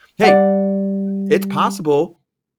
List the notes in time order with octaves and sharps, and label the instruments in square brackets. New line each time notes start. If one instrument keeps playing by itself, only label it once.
[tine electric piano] G3 [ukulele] D5 F#5